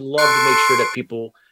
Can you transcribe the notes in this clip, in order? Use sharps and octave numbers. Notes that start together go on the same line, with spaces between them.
A4 C6 C#6 F#6 D7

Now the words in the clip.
love to make sure that people